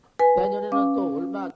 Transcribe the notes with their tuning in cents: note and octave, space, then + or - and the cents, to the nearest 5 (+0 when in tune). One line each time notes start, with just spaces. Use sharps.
B4 +0 G#5 +0
C#4 +0 F5 -5 D6 +0